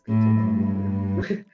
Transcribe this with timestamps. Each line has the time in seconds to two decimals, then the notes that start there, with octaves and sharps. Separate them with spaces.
0.08 A2
0.42 G2